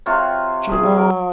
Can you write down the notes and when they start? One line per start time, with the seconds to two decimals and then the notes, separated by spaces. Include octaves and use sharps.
0.06 C3 F4 F#4 C#5
0.69 F3 G#4
0.97 A#4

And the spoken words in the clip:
και να